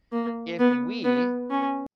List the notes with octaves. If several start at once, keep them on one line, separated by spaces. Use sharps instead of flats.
A#3
B3
B3
C#4